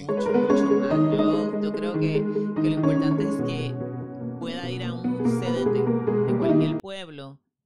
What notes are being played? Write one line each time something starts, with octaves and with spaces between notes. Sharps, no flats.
G#3 C#5
B4
G#3 A#4
B3 B4
G#3 C#4 C#5
G#3
D#3 D#4 D#5
G#3
D#4 D#5
G#3
G#3
G#3
D#3
G#3
G#3
D#3 D#4 D#5
D#3
C#4 C#5
D#3
C#4 C#5
G#3
B2
B2
B2
B2
A#3
A#3
B2
A#3
B2 B3 B4
G#4
B2 A#3 A#4
A#3 B3 B4
G4
B2 G#3 G#4
A#3 A#4
B2 G#3 G#4
G3 A#3 G4
E4
D#3 A#3 D#4